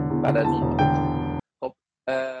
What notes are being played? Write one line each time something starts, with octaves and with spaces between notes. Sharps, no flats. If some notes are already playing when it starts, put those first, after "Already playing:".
Already playing: E1 D3
E2
D3
E2 A5
E1
D3 G5